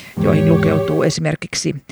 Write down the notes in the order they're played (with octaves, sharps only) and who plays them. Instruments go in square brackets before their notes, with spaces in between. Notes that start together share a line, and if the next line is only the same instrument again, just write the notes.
[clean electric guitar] E2 G#2 [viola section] G4 C#5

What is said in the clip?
joihin lukeutuu esimerkiksi